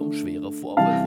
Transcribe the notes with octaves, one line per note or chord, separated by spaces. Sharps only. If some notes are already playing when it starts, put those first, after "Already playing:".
Already playing: D3 A3 D4
C3 E3 G3 F5 A5